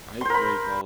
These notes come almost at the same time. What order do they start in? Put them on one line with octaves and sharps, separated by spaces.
C6 C5 A#4 B5